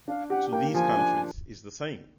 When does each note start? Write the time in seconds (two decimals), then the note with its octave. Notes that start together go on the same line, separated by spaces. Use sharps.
0.08 D4 F5
0.30 G4 F#5
0.52 A#3 G5
0.74 F3 G#5
0.96 D4